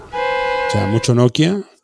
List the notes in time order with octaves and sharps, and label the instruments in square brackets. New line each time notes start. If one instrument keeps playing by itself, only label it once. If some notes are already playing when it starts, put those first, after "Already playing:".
[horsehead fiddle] B4 C5 [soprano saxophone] G#5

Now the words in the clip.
O sea, mucho Nokia,